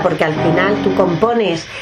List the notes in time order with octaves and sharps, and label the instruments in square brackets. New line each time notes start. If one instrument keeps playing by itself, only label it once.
[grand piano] F#1 F#2 C#3 D#4 G4 F#5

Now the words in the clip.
Porque al final tú compones,